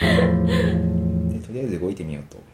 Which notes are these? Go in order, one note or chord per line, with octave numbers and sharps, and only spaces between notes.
E2 A2 F3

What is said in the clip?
でとりあえず動いてみようと。